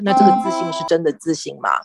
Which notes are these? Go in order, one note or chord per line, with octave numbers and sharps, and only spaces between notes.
C4
E4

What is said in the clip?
那这个自信是真的自信吗？